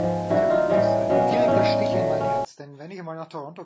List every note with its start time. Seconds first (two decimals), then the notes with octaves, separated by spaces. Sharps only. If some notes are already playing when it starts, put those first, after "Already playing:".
Already playing: G#2 F3 G#3 B3
0.29 D3 G3 A#3 E4 F#4
0.50 D#4 F4
0.69 A2 E3 G3 C#4 D#4
1.09 B2 F#3 A#3 B3 C#4
1.31 D#4
1.39 E4
1.48 A2 E3 G3 C#4 D#4
1.91 A#2 F#3 A3
2.20 C#4